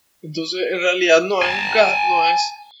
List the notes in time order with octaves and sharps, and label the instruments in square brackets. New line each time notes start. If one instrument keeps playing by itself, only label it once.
[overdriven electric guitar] G#5 A5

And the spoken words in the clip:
Entonces, en realidad no es un, no es,